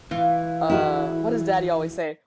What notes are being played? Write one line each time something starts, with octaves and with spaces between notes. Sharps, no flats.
E3 F4
E4 F#4 G#4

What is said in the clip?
Uh, what does Daddy always say?